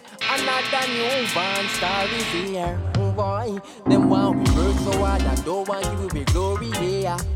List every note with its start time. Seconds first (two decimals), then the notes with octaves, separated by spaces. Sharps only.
0.22 A#2 A3
3.86 G#1 F#2 C3 D#3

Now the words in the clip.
Another new one star is here. Why? Them want we work so hard and don't want give we glory yeah